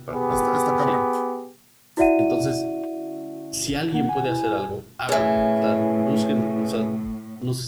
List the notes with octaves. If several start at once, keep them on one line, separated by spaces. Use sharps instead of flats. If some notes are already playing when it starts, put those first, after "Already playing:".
B3 G4 G#4
E4 F#4 D5 E5 F#5 D#7
A#3 F#5
G#5
E4
A2 C#3 E3